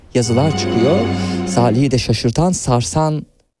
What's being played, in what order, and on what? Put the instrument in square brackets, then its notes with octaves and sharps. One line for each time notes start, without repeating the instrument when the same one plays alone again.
[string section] G2 G#3 F#5 [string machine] F#3 C4 F4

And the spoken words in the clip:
yazılar çıkıyor. Salih'i de şaşırtan, sarsan